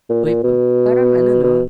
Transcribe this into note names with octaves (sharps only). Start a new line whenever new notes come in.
A#2
A#2
B2
B2